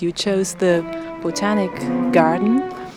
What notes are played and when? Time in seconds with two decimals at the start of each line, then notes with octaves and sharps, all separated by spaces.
0.24 F3
0.70 E4
1.27 D4 B4
1.74 C#3 F3 B3 C4
2.22 F#4